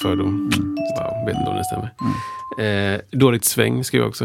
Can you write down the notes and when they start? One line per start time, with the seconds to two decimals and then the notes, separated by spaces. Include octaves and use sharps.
0.01 D4
0.77 E5
1.34 F#5
1.99 C6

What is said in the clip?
fördom. Wow, vet inte om det stämmer. Eh, dåligt sväng ska jag också.